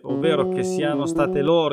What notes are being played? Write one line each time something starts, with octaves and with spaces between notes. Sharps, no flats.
C#3
F#3
F#3
E3
C#3
E3
E3
F#3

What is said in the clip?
ovvero che siano state loro